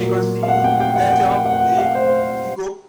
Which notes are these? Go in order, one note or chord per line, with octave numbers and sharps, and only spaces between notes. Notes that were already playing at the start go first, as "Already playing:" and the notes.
Already playing: A#2 F#3 A#3
F5
F#5
G5
G5
F#5
G5
F#5
F5
C5